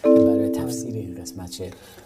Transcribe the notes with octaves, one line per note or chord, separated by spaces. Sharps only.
C4 E4 A4 D5